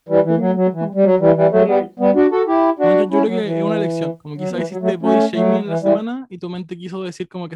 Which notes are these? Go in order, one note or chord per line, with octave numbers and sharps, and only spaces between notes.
E3 G3
E3
F#3
F#3
E3
G3
F#3
E3 G3
E3 G3
F#3 A3
G3 B3
G3 B3
D4 F#4
F#4 A4
E4 G4
D4 F#4
C#4 E4
F#3
E3
F#3
E3
F#3
F#3 A3
A3 C#4
F#3 A3
E3
E3 G3